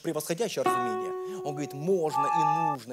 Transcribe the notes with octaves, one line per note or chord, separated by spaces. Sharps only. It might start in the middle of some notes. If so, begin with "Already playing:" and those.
F#4
G#5 A5 D6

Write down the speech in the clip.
превосходящее разумение. Он говорит, можно и нужно